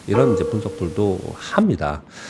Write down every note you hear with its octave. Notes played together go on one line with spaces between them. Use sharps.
D4 G#4 A#4 B4 A#5 C#6